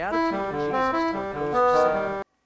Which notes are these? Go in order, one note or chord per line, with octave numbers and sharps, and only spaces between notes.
E4
G3
D3
C4
E4
G3
D3
B3
D#3
G3